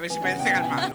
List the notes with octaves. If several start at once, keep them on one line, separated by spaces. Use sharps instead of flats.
E3 G#5
C#3 F#5
B2 G5
G5
B2 G#5
C#3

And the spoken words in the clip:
ver si parecen al malo.